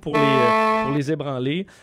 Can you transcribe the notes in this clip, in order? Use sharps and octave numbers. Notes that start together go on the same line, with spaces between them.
A3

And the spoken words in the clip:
pour les euh, pour les ébranler.